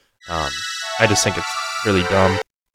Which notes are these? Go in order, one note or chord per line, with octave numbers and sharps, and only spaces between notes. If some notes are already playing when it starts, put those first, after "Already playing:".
E6 F#6 G#6 A#6 B6
E5 F#5 A5 C#6
D6 E6 F6 B6 D7
A4 C5 F#5 G5 A#5 B5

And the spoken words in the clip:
Um, I just think it's really dumb.